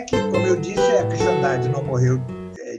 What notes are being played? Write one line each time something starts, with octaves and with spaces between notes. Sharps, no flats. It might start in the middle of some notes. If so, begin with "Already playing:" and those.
G2 A4 C5
A2 A4 C5
F#3
F#3 G4 B4
A2
F#3 F#4 A4
F#2
D#3
F#2
F#2
F#3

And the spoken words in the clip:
que, como eu disse, a cristandade não morreu é,